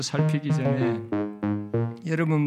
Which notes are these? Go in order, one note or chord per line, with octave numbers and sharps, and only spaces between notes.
D#3
D#3
C#3
A#2
G#2
G#2
A#2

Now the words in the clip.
살피기 전에 여러분